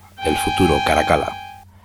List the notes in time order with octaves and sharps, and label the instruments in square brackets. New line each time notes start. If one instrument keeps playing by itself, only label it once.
[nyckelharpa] G5 G#5